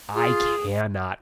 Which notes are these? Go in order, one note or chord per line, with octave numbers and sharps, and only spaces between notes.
F4 G#4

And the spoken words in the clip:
i cannot